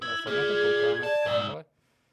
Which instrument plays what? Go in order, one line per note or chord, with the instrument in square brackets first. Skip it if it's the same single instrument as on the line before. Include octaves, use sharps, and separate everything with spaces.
[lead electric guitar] E4 [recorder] G#6
[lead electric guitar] F4 D5 [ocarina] G#4
[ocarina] D5 [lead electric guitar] A5
[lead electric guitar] G#2 [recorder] E6